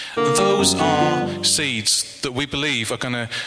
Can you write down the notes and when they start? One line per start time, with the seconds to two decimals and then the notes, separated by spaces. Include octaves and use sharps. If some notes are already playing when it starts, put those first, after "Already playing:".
0.17 D3 A#3
0.37 G3
0.59 F#2
0.79 D3 B3
1.01 F3
1.21 G2